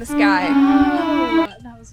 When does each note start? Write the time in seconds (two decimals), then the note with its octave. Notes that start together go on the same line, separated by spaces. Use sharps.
0.09 D4
0.39 C#4
0.68 D4
0.98 E4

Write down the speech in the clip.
the sky. oh, that was.